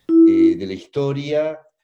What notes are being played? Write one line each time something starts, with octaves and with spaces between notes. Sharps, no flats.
E4